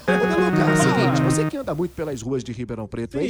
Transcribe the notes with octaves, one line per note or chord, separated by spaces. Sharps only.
F#3 G#4
F#3
F#3
D#3
F#3 A#4
C3
C3
D#3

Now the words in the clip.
Ô, Deluca, seguinte, você que anda muito pelas ruas de Ribeirão Preto aí Sim.